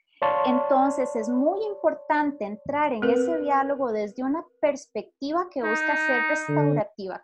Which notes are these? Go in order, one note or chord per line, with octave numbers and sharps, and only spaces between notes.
C#5 D5 F5 A5 C6 C#6
C4 A#4 B4
D#4
D3